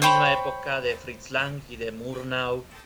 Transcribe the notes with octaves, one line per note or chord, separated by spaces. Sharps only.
C5 C#5 G5 B5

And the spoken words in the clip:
misma época de Fritz Lang y de Murnau